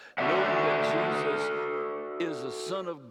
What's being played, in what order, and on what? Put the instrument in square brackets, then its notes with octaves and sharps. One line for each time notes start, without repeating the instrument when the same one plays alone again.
[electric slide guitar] F#4 A4 D5 E5 F#5